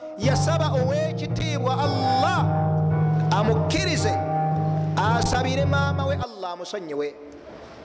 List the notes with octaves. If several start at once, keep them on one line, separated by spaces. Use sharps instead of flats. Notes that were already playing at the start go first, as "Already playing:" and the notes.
Already playing: D#4
G2 D3 F3
A#2 F3 E4
A#2 F3
G#2 F3 F#4
G4
F#4
G2 D#3
A2 E3 F#4
F#2 D#3
G2 D#3 G4
F#4
G4
G#2 F3
G2 E3 G#4
F#2 C#3 F3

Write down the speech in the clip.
yasaba owekitiibwa allah amukkirize asabire maama we allah amusonyiwe